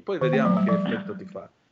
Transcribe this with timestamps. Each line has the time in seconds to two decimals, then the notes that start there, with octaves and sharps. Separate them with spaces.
0.21 D#3
0.33 A3
0.45 F#3
0.57 G3
0.69 F3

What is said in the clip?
Poi vediamo che effetto ti fa.